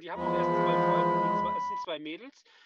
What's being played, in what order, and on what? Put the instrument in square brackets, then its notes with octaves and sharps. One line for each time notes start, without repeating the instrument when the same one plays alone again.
[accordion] E2 G#3 [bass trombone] F3 [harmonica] B5